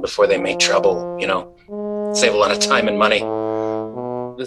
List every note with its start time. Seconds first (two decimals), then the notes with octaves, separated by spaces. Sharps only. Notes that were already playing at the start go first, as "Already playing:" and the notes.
0.20 F3
1.70 G#3
2.44 G#3
3.19 A2
3.94 B2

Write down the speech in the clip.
before they make trouble, you know? Save a lot of time and money. The